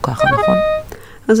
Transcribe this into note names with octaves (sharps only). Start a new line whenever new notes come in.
D#5
G5
C#5
G#4
D#5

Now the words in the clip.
ככה, נכון? אז